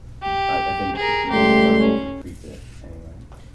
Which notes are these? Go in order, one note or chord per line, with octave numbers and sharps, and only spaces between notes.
G4
G#4 A#4
C#2 G3 A3 G4 C6
C#4